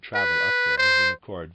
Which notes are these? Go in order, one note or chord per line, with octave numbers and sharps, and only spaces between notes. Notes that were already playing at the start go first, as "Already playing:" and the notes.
B4
C5